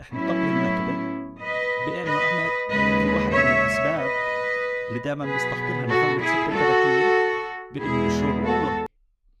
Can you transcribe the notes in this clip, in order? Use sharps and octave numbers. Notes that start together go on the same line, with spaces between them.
A2 F#3 B3 C#4 E4
B4 D#5
B4 D#5
D#2 C#3 G#3 B4 D#5
C#5 E5
B4 D#5
B2 F#3 B3 G#4 B4
F#4 A4
E4 G#4
F#4 A4
E2 B2 G#3 B3 E4 G#4
F#4 A4